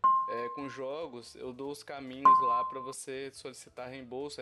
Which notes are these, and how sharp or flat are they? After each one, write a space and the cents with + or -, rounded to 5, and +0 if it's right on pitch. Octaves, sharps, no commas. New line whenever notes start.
C6 +20
C6 -5